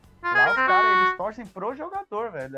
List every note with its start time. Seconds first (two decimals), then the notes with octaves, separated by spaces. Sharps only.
0.24 F4
0.35 G#4
0.46 A#4
0.57 C4
0.67 F#4